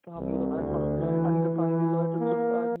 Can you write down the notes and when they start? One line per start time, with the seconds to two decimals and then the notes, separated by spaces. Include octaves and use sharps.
0.18 C2
0.57 D2
0.99 E3
1.57 E3
2.19 A#3